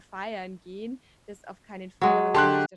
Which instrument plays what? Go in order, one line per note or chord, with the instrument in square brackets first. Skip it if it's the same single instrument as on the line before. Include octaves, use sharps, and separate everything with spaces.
[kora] F#3 G#3
[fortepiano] D3 G4 [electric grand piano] A5 C6 F#6